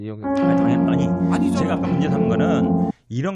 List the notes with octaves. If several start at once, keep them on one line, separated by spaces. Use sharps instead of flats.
C#4
F3
A#3
F#2
C#4
F3
A#3
F#2
C4
F3
A3
F#2
C4
F3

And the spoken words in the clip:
이용해 아니 당연 아니 아니잖아요. 제가 아까 문제 삼은 거는 이런